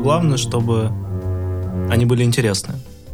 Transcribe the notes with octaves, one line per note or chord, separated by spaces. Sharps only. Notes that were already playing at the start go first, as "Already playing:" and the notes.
Already playing: A#2
G2
F#2
F#2